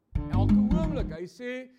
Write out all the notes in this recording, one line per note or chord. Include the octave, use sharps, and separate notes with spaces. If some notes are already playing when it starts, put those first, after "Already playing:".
D3
G1
G#3
F3
D#3
D#3